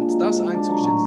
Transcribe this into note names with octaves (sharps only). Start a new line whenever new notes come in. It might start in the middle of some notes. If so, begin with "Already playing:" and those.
Already playing: A#2 G#3 D4
F#3
G#2
G#2
D4
F#3
F#3